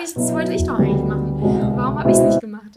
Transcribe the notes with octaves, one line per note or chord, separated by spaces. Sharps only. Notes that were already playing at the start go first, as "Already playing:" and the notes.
B2 F#3 B3 E4
D2 D3 G3 B3
C2 B2 G#3
B2 G#3 C4 E4